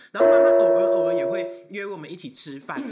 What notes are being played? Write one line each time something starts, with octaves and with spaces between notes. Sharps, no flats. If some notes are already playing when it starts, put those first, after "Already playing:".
F4 A#4 C#5 E5